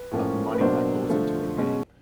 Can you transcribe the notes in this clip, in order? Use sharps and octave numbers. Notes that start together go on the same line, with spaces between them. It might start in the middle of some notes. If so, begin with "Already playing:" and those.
Already playing: B4
A2 F3 A#3 C#4
B4
B2 F#3 A#3 D4 C5
D3 F3 A3
B2 G#3 C#4